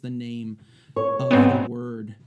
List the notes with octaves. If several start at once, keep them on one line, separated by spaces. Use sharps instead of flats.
C#5
G#2 G3 B3 C4